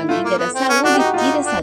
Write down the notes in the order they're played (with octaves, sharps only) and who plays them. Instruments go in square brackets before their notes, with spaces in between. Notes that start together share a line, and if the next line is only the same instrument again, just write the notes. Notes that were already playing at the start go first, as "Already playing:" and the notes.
Already playing: [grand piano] E4
[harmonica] A3 [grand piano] F4
[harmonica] A#3
B3
C4
C#4
[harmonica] D4 [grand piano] F#4
[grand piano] G4
[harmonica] D#4
[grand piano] F#4
[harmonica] D#4 [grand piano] F4
[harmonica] D4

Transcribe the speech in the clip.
amiga da saúde tira essa